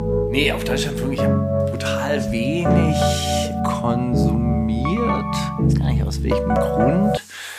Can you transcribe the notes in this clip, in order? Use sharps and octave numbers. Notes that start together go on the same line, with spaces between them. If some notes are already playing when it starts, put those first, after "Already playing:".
Already playing: G#1 G#2 E3 A3 G#4 B4
F#2 C#3 G#3 C#5 E5
E2 C#3 F#3 A3 D5 F#5
D5 F#5
D2 C#3 E3 G#3
C#6
D6
A5 C#6
C#2 C#3 E3 A3
B4 D5
F#5
C#5 E5
D5 F#5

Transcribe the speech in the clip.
Nee, auf Deutschlandfunk, ich habe brutal wenig konsumiert. Ich weiß gar nicht aus welchem Grund.